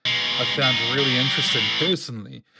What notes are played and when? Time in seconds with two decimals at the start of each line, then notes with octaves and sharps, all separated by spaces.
0.06 B2 G#3
0.63 F#2 D#4
0.99 F#3 G4
1.53 A2 E3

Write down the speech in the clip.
I found really interesting personally,